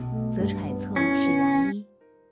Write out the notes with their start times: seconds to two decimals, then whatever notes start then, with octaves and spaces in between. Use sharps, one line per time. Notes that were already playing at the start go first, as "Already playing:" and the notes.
Already playing: B1
0.11 A3
0.40 G2
0.69 B3
0.96 C#4 E4
1.26 B3